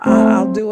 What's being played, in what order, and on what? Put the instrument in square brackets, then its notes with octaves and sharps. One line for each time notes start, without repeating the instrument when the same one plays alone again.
[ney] A3 [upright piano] C4